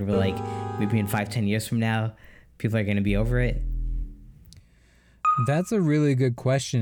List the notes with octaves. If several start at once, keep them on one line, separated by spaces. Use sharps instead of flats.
G#2 G3 A3 B3 F#4 G#4 A#4
E1
D#6